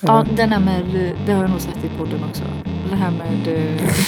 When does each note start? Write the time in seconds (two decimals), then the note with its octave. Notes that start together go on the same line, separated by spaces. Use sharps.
0.25 D2 C#3 G3 A#3
0.55 E2 E3 A#3 D4
0.85 F2 C#3 E3
1.15 G2 D3 G3
1.45 C#2 C#3 F3 C#4
1.76 F2 D3 A3
2.05 A2 F3 A3
2.35 E2 D3 G3
2.65 F2 E3 G3 C#4
2.96 A2 E3 A#3 D4
3.25 A#2 A3 C#4
3.56 A2 E3 A#3 D4
3.85 C#3 E3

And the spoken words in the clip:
Ja, eller? den här med, det har jag nog sagt i podden också. Det här med eh,